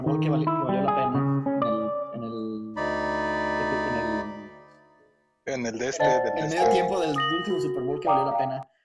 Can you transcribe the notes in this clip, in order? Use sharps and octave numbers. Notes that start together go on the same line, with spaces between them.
D#3
E4
G3
G#4
C#3
C#4
D5
D2 D#4 D5 B5
C5 D5 D#5 F#5 A5 A6
A#4 C5 F5 F#5 G#5
D#6 A#6 F#7
F#4
D5 F5 G5 A#5 D6 D#6
F5 G5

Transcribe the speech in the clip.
Bowl que, vali- que valió la pena, en el, en el, en el En el de en este, el, del de el medio este. tiempo del último Super Bowl que valió la pena